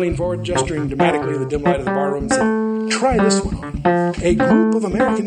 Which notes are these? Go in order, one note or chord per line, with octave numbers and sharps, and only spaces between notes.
C3
A2
A2
C3
D3
C3
D3
F3
D3
C3
D3
F3
F3
G3
A3
C4
A3
F3
G3
G3
F3
D3
D3
F3
G3
A3
C4
A3
A3
C4
A3